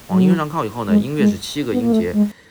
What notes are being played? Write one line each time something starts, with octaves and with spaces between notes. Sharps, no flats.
F#3
G#3
G#3
B3
A#3
A3
G#3